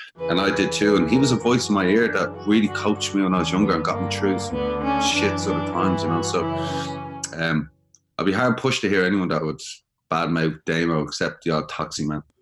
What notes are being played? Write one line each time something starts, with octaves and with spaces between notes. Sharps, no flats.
E2 C#3 E3 B4
B4
D2 C#3 E3 B4
A#4
F#2 E3 F#4
E4
F#2 C#3 E3 D4
F#4
G2 D3 F#4
F#4
E2 D3 C#4
B3
G2 D3 A#3
A#3
D2 D3 B3
C#4
F#2 E3 D4
D4
G2 E3 E4
F#4
F#2 C#3 E3 E4
C#4